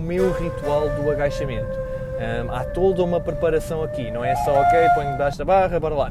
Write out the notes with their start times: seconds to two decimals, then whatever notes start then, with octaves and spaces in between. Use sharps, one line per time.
0.18 B4
0.28 C5
0.61 D5
1.28 C5
2.59 D5
3.25 D5
4.23 F5
4.35 G#5
4.45 D5
4.56 F5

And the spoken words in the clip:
meu ritual do agachamento. Há toda uma preparação aqui, não é só ok, ponho debaixo da barra, bora lá.